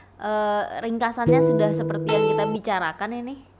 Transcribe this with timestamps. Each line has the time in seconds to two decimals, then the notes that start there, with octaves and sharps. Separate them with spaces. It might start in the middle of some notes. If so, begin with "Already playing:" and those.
1.27 D#3 E4 B4
2.09 A4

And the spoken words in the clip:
eh, ringkasannya sudah seperti yang kita bicarakan ini?